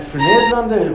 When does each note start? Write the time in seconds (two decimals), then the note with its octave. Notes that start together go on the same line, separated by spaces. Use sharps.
0.20 A#5